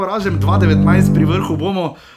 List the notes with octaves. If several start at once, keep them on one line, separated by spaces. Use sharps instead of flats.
G1 G2 D3